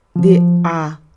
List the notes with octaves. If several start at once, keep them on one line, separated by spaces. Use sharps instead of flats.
F3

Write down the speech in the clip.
They are